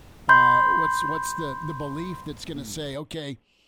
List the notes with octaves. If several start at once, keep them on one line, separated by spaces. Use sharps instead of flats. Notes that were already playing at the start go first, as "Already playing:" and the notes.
B5 C6 G6